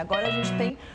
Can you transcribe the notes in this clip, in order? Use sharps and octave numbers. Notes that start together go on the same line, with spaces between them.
D#5
B2 E5
F#3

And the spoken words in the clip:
Agora, a gente tem